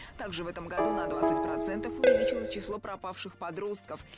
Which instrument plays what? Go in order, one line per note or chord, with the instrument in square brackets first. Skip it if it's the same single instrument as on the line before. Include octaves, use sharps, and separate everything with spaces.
[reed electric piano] E4 G#4 D5
E4 G#4
[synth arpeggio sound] B4 C5